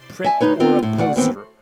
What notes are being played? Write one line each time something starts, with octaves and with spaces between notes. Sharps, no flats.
E5 G#5 A5
D2 D#4 B4 C#5
B3 C4 F4
A2
D2 D5 F#5
D#2 D#3 E3 B3 C4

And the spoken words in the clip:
prep or a poser.